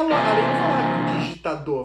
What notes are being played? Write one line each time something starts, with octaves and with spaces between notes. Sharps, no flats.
C3 E3 A#3 F4 A#4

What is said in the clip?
a lei não falava em digitador,